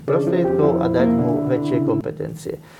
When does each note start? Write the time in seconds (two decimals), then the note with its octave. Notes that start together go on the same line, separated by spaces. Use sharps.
0.08 C#3 D5
0.18 D4
0.26 F3 E4
0.36 F4
0.44 F2 G4
0.63 F3 E4
0.81 F3
0.99 A#3
1.18 D3
1.36 D3
1.55 D3
1.74 C#3